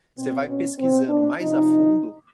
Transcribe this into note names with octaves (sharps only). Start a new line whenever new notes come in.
B2 C4
C#4
B2 C4
D4
C3 F3 D#4